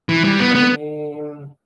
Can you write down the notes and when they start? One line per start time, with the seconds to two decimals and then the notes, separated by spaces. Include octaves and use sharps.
0.09 E3
0.24 G3
0.40 B3
0.55 B3